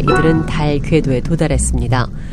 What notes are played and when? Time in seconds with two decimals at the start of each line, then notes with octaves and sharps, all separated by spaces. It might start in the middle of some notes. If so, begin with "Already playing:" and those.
0.08 F#4 B4 E6
1.52 B1
1.88 A#2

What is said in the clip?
이들은 달 궤도에 도달했습니다.